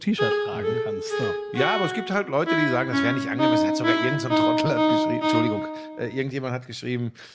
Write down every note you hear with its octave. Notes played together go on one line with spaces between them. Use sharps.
G#4
A4
G#4
F#4
E4
C#4
D#4
E4
D#4
D#4
D#4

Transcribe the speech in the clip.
T-Shirt Mhm. tragen kannst. So. Ja, aber es gibt halt Leute, die sagen, das wäre nicht angemessen. Hat sogar irgendein so ein Trottel hat geschrieben, Entschuldigung, äh, irgendjemand hat geschrieben,